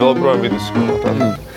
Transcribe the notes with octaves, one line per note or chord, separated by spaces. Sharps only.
B3
F3
G3
G#2
A#2
G#4
A2
E5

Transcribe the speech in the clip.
Vēl joprojām vidusskolā. Mm.